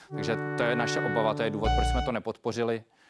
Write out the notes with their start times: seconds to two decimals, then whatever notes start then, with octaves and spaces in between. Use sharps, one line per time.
0.10 D3 F#4
1.64 A#1 F#5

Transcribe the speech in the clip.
Takže to je naše obava, to je důvod, proč jsme to nepodpořili.